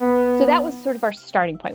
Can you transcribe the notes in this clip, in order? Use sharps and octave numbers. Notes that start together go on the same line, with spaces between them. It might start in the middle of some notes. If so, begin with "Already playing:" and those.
Already playing: B3